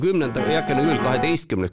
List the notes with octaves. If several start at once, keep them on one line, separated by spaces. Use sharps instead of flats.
A2
G#3 G#4
F#4
G#3
B3 F#4
G#4
G#3 F#4
G#4
A2 F#4
G#4
B3 F#4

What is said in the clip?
kümnenda, heakene küll, kaheteistkümnes,